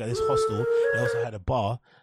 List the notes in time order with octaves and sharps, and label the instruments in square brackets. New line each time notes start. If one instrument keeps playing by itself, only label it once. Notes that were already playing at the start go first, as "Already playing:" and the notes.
[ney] F#4
A4
A4
A#4
C#5
A#4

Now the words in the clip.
at this hostel, they also had a bar.